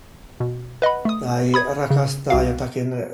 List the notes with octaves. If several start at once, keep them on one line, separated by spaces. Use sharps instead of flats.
B2
B4 D#5 F#5 B5
A3 D#6
B5 D#6 G#6
C#3
C2 F#4 F5